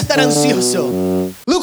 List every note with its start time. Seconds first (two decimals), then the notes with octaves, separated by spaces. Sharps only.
0.15 D3
0.35 D3
0.54 B2
0.91 F#2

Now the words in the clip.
estar ansioso? Look